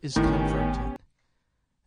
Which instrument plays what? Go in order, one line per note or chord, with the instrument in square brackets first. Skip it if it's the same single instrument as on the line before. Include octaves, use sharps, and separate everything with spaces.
[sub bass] G#1 [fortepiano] A2 [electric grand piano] D#3 [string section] B3 C#4 G4